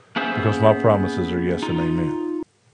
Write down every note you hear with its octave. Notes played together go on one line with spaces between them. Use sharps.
A#3 B3 C#4 G#4 C5 E5
D#4 F4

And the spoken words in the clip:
because my promises are yes and amen.